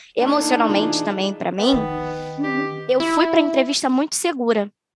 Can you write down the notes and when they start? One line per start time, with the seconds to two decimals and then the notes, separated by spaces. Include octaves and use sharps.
0.20 A#2 A3 D4 D#4
0.69 E3 F4 G#4
1.59 B3 D#5 G5
1.73 D#3
2.44 G4
3.00 E4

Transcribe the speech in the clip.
emocionalmente também para mim. Uhum. Eu fui para a entrevista muito segura,